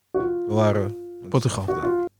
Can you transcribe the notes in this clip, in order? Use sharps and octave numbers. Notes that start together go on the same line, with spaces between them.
F#4
F4
F#4
F4